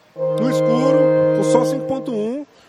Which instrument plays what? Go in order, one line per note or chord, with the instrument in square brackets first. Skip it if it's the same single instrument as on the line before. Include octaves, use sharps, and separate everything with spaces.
[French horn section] D#3 C5